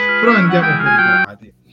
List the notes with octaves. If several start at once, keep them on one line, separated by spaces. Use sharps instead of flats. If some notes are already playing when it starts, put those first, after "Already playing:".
Already playing: G#3 B4
F4
C#4 E5
E3
F#5
G#3 G5
F4
G#5
F#3 G5